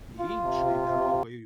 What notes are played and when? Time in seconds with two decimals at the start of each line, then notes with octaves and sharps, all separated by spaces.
0.19 F4
0.42 C3
0.65 F4
0.88 C3